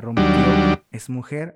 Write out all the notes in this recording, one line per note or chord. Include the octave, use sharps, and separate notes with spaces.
D#2 F#3 G3 D4